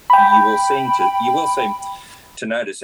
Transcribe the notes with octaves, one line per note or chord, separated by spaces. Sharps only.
G5 B5